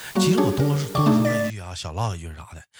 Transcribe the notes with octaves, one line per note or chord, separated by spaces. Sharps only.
F#3 G3 A#3 F#4
C#4 D4 G4 G#4 C#5
A#4
C#3 D5 G5 C#6 D6
A3 D4 D#4 G#4
D5 A6 B6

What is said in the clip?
其实我多多说一句啊，小唠一句啥的，